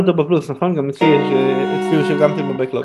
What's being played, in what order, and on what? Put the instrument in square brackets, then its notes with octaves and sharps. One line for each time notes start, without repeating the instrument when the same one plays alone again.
[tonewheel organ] G3 F5 A#5 [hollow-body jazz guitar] D#4 A#4 [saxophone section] F#4